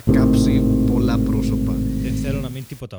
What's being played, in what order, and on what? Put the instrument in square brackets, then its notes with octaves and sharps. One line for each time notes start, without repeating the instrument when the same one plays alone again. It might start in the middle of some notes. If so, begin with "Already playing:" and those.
[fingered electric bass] G#1 A2 C3 D#3